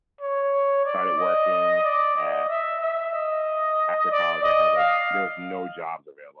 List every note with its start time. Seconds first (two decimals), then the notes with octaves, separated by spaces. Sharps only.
0.21 C#5
0.86 D5
1.18 D#5
1.84 D5
2.16 D#5
2.49 E5
2.81 E5
3.13 D#5
4.12 D5
4.43 D#5
4.77 F5